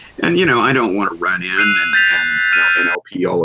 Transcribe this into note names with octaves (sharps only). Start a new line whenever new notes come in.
E6 F#6 C7 D#7 F7
G6 A6 B6 F7
F6 D#7